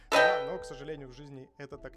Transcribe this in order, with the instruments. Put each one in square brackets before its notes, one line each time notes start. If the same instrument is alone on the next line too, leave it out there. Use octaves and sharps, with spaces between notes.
[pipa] A4 B4 D#5 G5